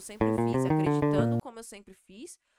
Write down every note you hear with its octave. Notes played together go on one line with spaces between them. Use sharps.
A2
A#2
C3
D#3
D3
D3
A#2